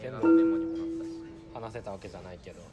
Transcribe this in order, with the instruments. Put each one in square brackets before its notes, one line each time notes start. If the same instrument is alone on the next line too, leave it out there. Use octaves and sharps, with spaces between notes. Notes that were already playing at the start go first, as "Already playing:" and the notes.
[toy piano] E4 B4